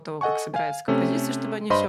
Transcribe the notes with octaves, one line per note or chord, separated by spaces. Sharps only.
A4 D#5 F#5 G#5 C#6
F5 G#5
C3 A3 C#4
G2 C5 D#5 B5 C6